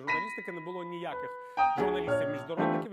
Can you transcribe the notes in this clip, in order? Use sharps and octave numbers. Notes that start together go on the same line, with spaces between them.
B5 A#6 B6 D#7
B4
G5 A#5 D#6
D2 G#4
A#1 C#5 F6
D3 E3 A3 C4 F4 G4